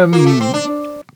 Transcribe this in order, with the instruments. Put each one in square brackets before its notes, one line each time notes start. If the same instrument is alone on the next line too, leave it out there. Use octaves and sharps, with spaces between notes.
[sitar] A#3 [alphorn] F4
[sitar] A3
C4
D4